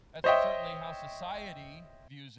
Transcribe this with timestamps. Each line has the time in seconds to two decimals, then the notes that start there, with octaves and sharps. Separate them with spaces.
0.24 C5 C#5 D#5 E5 G5